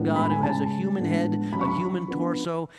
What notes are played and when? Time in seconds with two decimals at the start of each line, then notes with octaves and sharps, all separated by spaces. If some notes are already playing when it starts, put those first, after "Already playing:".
Already playing: A2 F3 G#3 B3 D4
0.16 B5
0.30 G#5
0.43 C#3 G#3 C#4 A5
0.98 A2 F3 G#3 B3 D4
1.53 D3 F#3 C#4 B5
1.61 C#6
1.68 B5
2.08 F3 B3 D4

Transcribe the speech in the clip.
god who has a human head, a human torso,